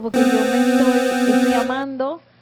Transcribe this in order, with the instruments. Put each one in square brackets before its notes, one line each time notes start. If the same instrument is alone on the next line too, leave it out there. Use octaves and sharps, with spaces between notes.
[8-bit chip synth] B3 C4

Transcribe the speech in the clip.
Porque yo me estoy, estoy amando